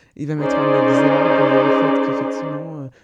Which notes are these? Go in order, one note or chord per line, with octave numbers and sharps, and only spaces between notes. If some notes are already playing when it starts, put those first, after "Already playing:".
C#4 D#4 G#4 C5 D5